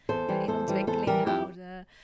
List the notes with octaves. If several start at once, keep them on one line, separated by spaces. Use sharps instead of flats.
E2 A4 C5
E3 G3
E2 A4 C5
E3 G3
E2 A4 C5
E3 G3 G4 A#4
F2 E4 G4